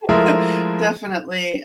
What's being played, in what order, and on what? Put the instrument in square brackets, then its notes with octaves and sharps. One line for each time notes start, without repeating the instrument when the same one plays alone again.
[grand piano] F3 G#3 A3 E4 G#4 A#4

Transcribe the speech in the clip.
Definitely.